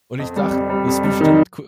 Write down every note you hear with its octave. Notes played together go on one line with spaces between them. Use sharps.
F2
G3
F2
G3
F2
G3
D#3